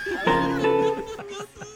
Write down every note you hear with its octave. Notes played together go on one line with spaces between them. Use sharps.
F2 C#3 F3 A#4 C5
A4 B4